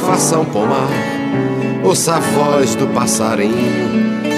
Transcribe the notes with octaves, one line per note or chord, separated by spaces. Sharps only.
D3 G3 A#3 C#4 D4
C#4 D4 G4 A#4
C3 G3
F#3 D#4 F#4 G#4 A4 G5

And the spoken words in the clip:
faça um pomar, ouça a voz do passarinho